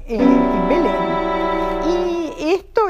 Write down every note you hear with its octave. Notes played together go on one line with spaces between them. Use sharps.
F#3 G3 B3 C#4 E4 B4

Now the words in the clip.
eh, en Belén. Y esto